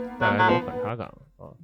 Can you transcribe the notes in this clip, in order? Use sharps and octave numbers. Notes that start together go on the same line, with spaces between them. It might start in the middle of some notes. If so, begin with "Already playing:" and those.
Already playing: A#3 B3
F#3
A#3
F#3
F3 B3